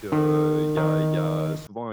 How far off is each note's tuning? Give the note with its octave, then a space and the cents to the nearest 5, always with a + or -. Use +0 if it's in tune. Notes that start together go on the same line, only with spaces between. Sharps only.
D#3 -35
D#3 +0